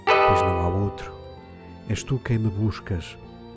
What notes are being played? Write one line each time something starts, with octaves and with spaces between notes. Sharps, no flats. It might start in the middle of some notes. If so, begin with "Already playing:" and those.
G4 A4 B4 D#5